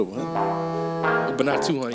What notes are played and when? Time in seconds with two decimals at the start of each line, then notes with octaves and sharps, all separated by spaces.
0.16 E3
0.35 G2 F5
0.74 G#4
1.03 D#3 A#3
1.39 G#4
1.51 D2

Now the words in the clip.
up hundred. But not 200.